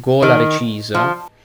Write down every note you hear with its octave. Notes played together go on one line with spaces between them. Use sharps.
D#3
F3